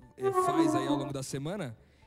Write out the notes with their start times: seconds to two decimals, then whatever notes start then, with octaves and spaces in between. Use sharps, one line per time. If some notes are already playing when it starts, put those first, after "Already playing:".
0.23 G4
0.34 F#4
0.44 F4
0.55 E4
0.64 D#4
0.71 F4
0.88 D4